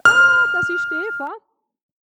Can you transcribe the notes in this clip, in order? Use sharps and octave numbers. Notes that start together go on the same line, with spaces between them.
F6